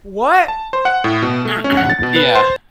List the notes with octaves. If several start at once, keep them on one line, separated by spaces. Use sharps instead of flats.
A5
C5
F#5
A2
B2
A3
C#4
F#5
A6
B2
B4
C5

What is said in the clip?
What? Yeah,